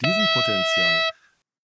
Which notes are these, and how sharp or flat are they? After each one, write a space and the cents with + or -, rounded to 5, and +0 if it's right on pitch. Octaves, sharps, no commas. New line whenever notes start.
E5 -20